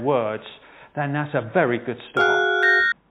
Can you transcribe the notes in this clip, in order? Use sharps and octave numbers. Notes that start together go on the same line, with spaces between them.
F#4 G#4 F5 F6 F#6
G6 A#6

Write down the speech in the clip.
words, then that's a very good start.